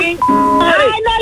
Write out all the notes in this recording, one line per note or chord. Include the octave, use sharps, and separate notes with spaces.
G#3 C#4